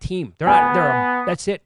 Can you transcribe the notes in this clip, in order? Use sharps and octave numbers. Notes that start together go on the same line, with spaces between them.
B3 G#5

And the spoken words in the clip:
team, they're not. They're a. That's it.